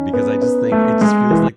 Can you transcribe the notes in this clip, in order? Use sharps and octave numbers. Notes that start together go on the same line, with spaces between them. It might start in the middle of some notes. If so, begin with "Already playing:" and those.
Already playing: C#4 D#4
B3
B3
A3
G#3
E3